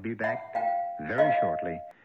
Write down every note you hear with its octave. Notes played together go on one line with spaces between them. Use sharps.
E5 F#5
F5 G5
D#5 F5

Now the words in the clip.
be back very shortly